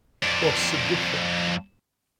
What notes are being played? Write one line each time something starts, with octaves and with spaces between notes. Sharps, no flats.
F2 D4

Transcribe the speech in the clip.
or sedition.